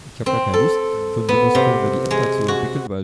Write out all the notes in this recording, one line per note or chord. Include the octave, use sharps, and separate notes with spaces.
C4
A4
B3
C3
G#3
F#4